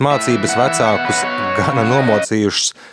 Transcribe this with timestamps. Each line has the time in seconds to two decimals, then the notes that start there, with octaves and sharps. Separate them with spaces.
0.11 A2 E5
0.30 E3
0.48 A2 F#5
0.67 E3 E5
0.86 B2 F#5
1.05 F#3 B4
1.23 B2 C#5
1.43 F#3
1.62 C#3
1.81 F#3
1.99 C#3 D#5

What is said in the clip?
mācības vecākus gana nomocījušas,